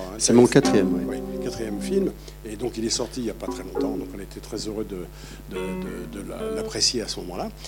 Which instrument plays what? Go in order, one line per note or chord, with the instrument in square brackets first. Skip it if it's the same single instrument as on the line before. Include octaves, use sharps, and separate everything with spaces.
[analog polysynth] G3 C4 F#4
[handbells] C4 F#4 B5
C#4 F#4 G#4 A#4 G#5
[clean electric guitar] F#3
D#2
A3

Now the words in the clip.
hein. C'est mon quatrième, oui. Oui, quatrième film. Et donc, il est sorti il n'y a pas très longtemps. Donc, on était très heureux de, de, de- de la- l'apprécier à ce moment-là.